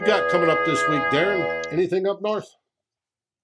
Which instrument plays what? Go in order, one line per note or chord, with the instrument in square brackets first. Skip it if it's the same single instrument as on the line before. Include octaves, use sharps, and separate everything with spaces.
[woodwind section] E2 G#4